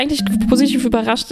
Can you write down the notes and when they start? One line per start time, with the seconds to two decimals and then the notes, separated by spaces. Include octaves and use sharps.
0.19 G3
0.30 A3
0.42 A#3
0.53 D#4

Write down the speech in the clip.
eigentlich positiv überrascht.